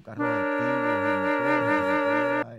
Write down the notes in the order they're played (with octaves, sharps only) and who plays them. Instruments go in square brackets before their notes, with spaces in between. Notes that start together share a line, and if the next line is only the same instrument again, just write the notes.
[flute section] D4 A#4 C#5